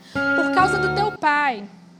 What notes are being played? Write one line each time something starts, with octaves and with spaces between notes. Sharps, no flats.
C#4 F6
D2 D#4 F#4 F6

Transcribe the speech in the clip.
por causa do teu pai,